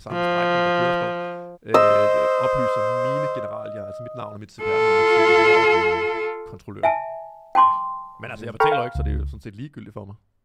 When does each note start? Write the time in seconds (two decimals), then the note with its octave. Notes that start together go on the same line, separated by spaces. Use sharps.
0.12 F3
1.74 C5 D#5 E6
4.63 F4 A4
6.83 E5 G#5 A5
7.55 G5 A5 C6 D6
8.60 A4 G5 A#5 B5 C#6 F6
8.72 F5
8.95 C#2